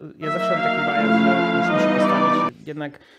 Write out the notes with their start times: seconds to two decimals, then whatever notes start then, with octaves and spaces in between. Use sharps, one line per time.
0.23 F#3 A#3 D#4 E5
0.60 F5
0.96 F3 A3 C#4 E4
1.68 E3 G3 B3 D#4 D#5
2.04 D5